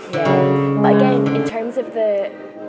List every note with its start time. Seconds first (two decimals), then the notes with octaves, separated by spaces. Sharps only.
0.13 D3
0.25 C#3 F#3
0.76 G#3
1.26 D3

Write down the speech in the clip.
Yeah, but again, Um, in terms of the